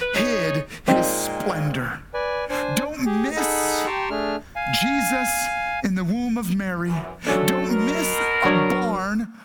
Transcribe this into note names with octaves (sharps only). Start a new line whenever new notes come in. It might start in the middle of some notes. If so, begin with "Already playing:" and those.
B4
D#4 G#4 C#5
A#2 G#3 C4 D#4
B4 D5 G#5
D4 C5 G#5
G4 G#4
D#4 G#4 A4 F#5 B5
G4 G5 A5 A#5 C6 C#6
A3 D4 G#4 F6
F5 G#5
F#2 E3
F#3 A3 C#4 D4 A4
B2 A#4
F#3 D4 C#5